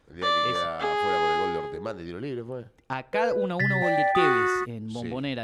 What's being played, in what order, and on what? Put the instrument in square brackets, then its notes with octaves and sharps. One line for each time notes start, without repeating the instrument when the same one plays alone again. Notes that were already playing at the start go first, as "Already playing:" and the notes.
[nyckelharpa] D5
G#4
[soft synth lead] B4
[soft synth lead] C3 [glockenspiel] A6 B6
[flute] D5 [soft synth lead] G5
[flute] F#4 [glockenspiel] D#6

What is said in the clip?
El día que queda fuera con el gol de Ortemán de tiro libre fue. Acá 1 a 1 gol de Tevez en Bombonera.